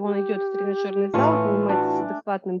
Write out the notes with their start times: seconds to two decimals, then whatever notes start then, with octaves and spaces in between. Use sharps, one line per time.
0.04 G4
1.14 A2 E3 A3 F4 G#5 C#6
1.69 D4 F#4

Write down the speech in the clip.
он идет в тренажерный зал, занимается с адекватным